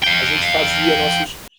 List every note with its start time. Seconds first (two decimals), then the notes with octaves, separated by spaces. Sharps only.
0.04 F5 G5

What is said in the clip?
a gente fazia nossos